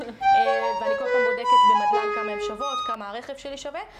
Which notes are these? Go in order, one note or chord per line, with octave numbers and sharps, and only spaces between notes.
G5
C#5
A#5
C#5
B4
B5
G#5
G#4
D#6